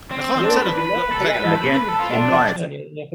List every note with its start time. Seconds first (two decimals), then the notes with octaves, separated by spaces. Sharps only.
0.11 C4
0.45 D4
0.56 B4
0.67 B4
0.78 B4
1.11 A4
1.22 B4
1.34 B4
1.45 A4
1.55 B4
1.67 B4
1.77 B4
1.88 A4
1.99 F4
2.11 D4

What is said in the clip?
נכון, בסדר. לא, רגע, להגן, למנוע את זה.